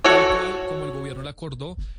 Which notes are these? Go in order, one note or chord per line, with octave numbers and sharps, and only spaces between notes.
F#4 A4 C#5